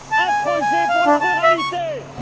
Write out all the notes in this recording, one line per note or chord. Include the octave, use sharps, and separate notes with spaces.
A5
G#5
D5
G#5
F5
D4
A5
E5
C#6